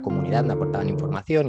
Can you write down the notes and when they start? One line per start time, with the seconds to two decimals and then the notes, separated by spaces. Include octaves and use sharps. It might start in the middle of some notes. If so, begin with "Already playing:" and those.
Already playing: C4
0.09 D3 F4
0.26 D3
0.43 D#2
0.60 A3
0.76 C#3
0.93 E3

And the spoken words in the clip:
comunidad donde aportaban información,